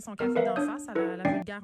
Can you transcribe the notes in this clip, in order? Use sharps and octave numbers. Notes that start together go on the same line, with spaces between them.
B3 A#4 F6
A#4 B4 E5 F5
D4 C#5 D#6 G6
E4 A4 B4
A3 C#4 D4 D5 G5 C7